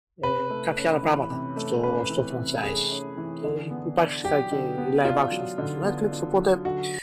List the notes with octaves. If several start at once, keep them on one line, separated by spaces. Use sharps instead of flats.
C3 B4
A3
C#4
E3
C3
A3
C#4 B4
E3
C3
A3 G#4
C#4
E3
D3
B3
D4
F#3 G4
D3
B3
D4 F4
F#3
D3
B3
D4
F#3
D3 F#4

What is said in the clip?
ε, κάποια άλλα πράγματα στο, στο franchise. Και υπάρχει φυσικά και η live action στο Netflix, οπότε